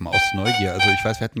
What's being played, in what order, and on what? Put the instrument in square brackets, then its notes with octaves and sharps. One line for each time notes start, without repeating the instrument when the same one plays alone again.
[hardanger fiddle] G5
F#5
G5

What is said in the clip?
mal aus Neugier. Also ich weiß, wir hatten